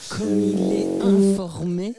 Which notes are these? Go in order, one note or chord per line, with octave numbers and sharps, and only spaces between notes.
G#2
F#1
G3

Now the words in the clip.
Comme il est informé.